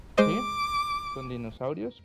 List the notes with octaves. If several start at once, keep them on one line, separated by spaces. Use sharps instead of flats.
G#3 C5 D#5 D6